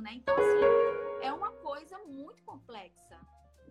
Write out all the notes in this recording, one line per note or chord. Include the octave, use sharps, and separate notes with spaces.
C#5
G#4 B4
A#4 C#5